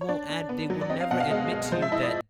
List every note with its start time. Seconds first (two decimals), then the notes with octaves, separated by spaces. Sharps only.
0.01 C#5
0.09 D4 D5
0.29 D4
0.49 B3
0.70 F#3
0.81 D5
0.90 C4 D#5
1.01 F5
1.11 B2 F#5
1.20 F5
1.31 G#3 D#5
1.52 G#3
1.72 F3 C5
1.82 E5
1.92 E4 D#5
2.03 D5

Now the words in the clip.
won't add, they will never admit to you that